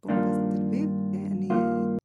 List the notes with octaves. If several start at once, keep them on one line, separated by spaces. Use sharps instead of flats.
G2 D#3 A#3 D4 F4
G2 D#3 A#3 F4